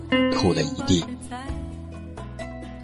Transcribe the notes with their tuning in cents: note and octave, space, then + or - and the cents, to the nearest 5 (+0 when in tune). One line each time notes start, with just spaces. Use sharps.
C4 -25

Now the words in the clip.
吐了一地。